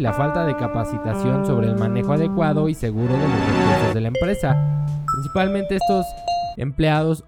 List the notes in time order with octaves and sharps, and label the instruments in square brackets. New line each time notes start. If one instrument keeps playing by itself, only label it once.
[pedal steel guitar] D4
G3
[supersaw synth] D#2 B2 F#3 C#4 A5
[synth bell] C5
D3
E6
D5
F5
F5